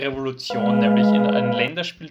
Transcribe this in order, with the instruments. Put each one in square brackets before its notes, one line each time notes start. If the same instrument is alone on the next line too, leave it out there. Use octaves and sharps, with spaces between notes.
[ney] G#3 [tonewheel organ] B4 F5